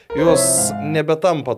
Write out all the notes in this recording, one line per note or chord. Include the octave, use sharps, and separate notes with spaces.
A#4
C5
C3 F3 C4 E4 C#5
E5
G#2 F5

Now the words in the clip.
jos nebetampa